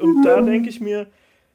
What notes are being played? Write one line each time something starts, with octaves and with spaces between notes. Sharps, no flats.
E4
C#4
B4
A#3